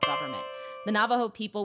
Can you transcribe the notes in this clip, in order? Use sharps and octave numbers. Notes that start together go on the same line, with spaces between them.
C5 D5 E5 C6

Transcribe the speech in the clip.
government. The Navajo people